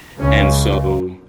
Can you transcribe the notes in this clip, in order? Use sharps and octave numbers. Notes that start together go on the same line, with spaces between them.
C#2 C#3 C#4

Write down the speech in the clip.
And so